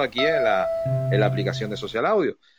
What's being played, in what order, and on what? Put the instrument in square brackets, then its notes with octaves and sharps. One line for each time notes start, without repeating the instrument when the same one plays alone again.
[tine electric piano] E5
[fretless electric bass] C3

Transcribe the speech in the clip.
aquí en la, en la aplicación de Social Audio.